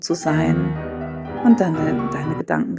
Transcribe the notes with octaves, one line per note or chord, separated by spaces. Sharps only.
G5
D#2 D#3 A#3 E5
D#2 D#3 G3 B3 D#5
E5
G#2 G3 B3 G5
G#5
A#5
B5
C#2 B2 G3 A#3 E6
C#6
B2 G3 B5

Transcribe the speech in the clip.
zu sein und dann deine Gedanken